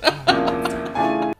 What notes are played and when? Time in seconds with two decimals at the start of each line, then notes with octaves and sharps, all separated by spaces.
0.28 E2 C3 F3 A#3 C#4
0.95 C#3 E3 A3 D4 F4 G#5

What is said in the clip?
Oh, can't stand her.